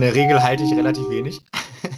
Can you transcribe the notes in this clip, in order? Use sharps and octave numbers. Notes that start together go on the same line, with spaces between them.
F#5
D#4
G4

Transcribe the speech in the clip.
der Regel halte ich relativ wenig.